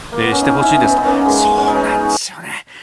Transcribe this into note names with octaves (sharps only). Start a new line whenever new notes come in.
A#3
B3
C#4
B3 D#4
C#4 E4
B3 D#4
B3
A#3 C#4
G#3 B3
C#4
B3 D#4